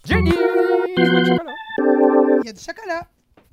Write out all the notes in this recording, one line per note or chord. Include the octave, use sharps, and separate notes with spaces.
E2 F#3 C#6
F4 F#4 A#4
F3 B3 F#4 F#5 C6 G6
A5
C4 D4 G4 A4